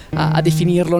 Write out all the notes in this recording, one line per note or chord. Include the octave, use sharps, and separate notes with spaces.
D#3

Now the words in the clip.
a definirlo